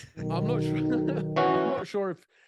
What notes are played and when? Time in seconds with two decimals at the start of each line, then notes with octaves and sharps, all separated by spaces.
0.18 B1 D#3
1.36 E3 C#4 F#4